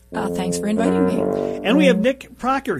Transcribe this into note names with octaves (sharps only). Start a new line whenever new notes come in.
F2
F#2
G1
F#3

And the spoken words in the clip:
Uh, thanks for inviting me. And we have Nick Prachar.